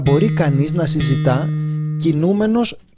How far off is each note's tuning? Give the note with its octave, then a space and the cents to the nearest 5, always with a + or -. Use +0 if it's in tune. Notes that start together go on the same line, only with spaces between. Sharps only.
D#3 -5
D#3 -35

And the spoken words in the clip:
μπορεί κανείς να συζητά κινούμενος